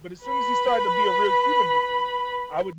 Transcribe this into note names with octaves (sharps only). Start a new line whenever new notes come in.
B4 B5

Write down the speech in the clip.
but as soon as he started to be a real human with me, I would